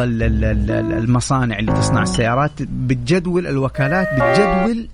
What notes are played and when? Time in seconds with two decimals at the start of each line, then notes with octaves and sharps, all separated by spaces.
0.22 C2
0.51 B1
0.70 E4
1.68 G#1
1.98 F#3
2.14 F#7
3.75 D#5
4.20 C#4 F4 G4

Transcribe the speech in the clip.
ال- ال- ال- المصانع اللي تصنع السيارات بتجدول الوكالات بتجدول